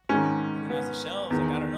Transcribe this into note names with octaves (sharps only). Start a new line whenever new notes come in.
G#2 D#3 C#4
B3
E2 D#3